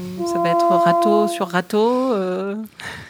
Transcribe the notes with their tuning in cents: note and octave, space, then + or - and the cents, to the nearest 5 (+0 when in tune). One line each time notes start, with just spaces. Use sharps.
F4 -35